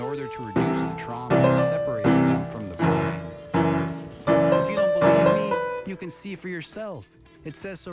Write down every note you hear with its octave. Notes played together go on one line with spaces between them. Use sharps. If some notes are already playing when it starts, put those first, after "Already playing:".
Already playing: A4
C2 C3 E3
C2 C3 E3 D5
C5
D5
C2 C3 E3
F#1 F#2 E3
F#1 F#2 E3
F#1 F#2 E3 D5
C5
D5
F#1 F#2 E3 D5
C5
B4